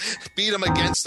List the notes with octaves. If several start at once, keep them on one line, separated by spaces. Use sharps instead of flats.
A6 A#6 C#7
G#1 E2 C4 C#4 A#5 G6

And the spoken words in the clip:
beat him against